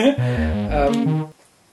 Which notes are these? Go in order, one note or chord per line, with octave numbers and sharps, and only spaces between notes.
B2
D#2
G#2
G#1
A#3
D#3